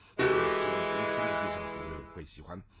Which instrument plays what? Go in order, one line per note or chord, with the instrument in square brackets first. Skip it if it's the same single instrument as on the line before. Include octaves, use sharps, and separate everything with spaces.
[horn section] E3 G#3 [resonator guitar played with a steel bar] F#4 G4 A4